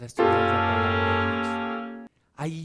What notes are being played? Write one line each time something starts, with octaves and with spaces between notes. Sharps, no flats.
F#2 A#3 C#4 F4 G4 A4